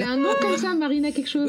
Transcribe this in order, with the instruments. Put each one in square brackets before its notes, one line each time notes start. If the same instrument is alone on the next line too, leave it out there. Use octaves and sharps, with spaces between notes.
[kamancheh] C#5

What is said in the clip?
Elle a un nom comme ça, Marina quelque chose.